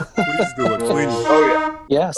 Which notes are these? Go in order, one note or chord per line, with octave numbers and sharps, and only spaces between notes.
F5
E5
A#2
D#4